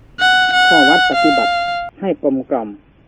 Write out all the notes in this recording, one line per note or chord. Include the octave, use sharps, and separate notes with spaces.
F#5
F#5
F5